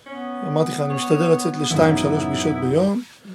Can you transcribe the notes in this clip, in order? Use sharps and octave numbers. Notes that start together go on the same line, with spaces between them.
B3 C#4
C#5
A1 F#2 D#4 E4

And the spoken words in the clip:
אמרתי לך, אני משתדל לצאת לשתיים-שלוש פגישות ביום.